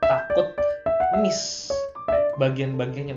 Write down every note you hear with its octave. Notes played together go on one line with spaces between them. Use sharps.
E5
D5
D5
E5
F#5
E5
C#5
E5
D5